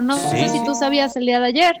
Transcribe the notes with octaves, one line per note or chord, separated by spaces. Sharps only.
F3
D3
D#3
A#3
D4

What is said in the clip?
No Sí, sé si sí. tú sabías el día de ayer.